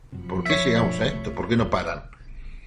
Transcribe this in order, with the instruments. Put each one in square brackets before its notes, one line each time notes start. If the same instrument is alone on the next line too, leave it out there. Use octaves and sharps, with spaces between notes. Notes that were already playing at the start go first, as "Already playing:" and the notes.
[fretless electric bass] F1 F#2 C3 [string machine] F3 B5 C#7
[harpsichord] C#5 E5
[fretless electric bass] G2 B2 D4
[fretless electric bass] C2 C3 A3 [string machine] F4
[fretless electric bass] D#2